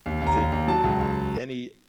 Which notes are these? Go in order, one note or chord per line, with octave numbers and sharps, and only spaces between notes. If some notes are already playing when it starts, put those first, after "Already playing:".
D#2
D#2
A#5
D#2
D#2
F#3 A5
C#2
C#2